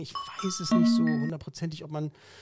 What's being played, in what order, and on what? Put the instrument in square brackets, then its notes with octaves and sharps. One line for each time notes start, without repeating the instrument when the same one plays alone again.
[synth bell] C#6
E6
A#3
A#6